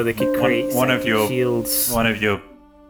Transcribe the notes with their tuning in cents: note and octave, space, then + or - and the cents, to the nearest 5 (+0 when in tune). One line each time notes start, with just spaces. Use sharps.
D4 +0 C5 +0